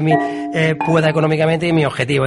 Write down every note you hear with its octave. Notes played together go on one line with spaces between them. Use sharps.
D4 F4 G#4 F5
A5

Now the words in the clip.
mi, eh, pueda económicamente y mi objetivo.